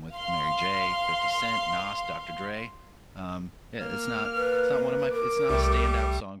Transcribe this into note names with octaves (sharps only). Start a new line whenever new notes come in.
F5 C6
A#3 F6
B4
A#4 D6
C2 G3 A3